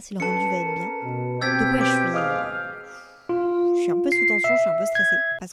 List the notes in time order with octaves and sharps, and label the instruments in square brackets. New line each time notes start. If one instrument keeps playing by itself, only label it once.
[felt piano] C#4 A4 B4 [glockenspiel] A5 C#7
[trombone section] A#4
B2
[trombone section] B2 C4 [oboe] G4 [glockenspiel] E6 G#6 B6 [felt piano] A6
[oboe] G4 [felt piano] C5 D7 [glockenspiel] D6
[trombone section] G#1 G#4 C5 [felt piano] D#5 D#6 F6 [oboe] F5
[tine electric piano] F4
C7
E5
G#6